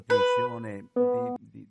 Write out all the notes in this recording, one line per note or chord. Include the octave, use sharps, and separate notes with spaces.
B4
B3